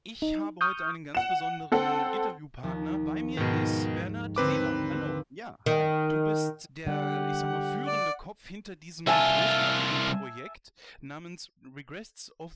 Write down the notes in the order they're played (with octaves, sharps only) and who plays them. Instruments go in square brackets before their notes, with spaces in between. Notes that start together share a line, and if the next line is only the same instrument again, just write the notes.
[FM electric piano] D#4
C#6 D#6 F6 G6
[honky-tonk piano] F#5 E7
C4 A4 F#5
[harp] D#2 F3
[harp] G#2 C#7 D#7 [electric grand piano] B2 D#3
[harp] D#2 D3 [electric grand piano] C4 B4 D6
[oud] D#3
[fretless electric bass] D3 G3 [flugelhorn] G4 [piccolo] F#5
[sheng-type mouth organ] D5
[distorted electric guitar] C2 F4 [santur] E5 G#5 A5